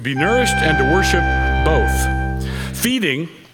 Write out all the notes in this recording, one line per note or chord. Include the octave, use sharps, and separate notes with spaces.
C2 G5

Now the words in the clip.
be nourished and to worship both. Feeding